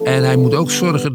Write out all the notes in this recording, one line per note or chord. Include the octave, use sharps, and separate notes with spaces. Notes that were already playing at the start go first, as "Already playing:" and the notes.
Already playing: F3 A#3 C#4 E4 A4
D3 G3 B3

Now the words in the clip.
En hij moet ook zorgen